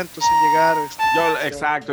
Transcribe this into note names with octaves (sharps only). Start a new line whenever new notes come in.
A#5
A5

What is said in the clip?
entonces en llegar. Este, Yo, exacto,